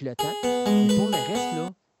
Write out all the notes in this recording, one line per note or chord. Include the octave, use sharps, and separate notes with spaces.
G#4
B3
G#3
B4
G#4
B3